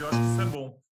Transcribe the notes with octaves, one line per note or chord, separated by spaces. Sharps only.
A#2